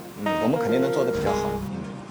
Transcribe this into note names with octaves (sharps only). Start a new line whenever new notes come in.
D#4
A#3 A#4
F3
G#3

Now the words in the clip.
嗯，我们肯定能做得比较好。